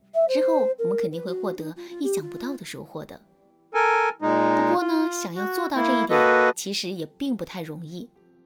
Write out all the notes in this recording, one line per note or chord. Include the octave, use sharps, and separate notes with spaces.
E5
C5
A#4
B4
F#4
D#4
F4
F4
G4
F4
A4 A#4 G#5
A#2 G#3 D#4
F4
F#4
A#3 E4
A#3 F#4 A4 B4 D#5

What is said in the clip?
之后我们肯定会获得意想不到的收获的。不过呢，想要做到这一点，其实也并不太容易。